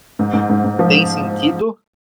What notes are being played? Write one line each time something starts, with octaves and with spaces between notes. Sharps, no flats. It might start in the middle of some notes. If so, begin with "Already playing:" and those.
G#2
G#2
G#2
G#2
F3